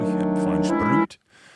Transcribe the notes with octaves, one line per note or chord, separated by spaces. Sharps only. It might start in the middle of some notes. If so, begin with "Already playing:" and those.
Already playing: D#3 F#3 A3 D4
E3 G#3 C#4 E4